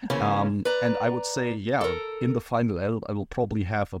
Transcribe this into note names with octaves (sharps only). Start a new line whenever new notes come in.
C#3 E3 F3 A#3 C#4
B4 D5 A#5
A4 A#4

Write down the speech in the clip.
Um, and I would say, yeah, in the final, I'll, I will probably have a